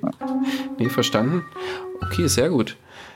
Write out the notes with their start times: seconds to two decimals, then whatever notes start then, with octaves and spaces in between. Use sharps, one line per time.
0.21 C4 C#4
0.84 D6 A#6
1.56 F#4
2.02 F#2 E6 F#6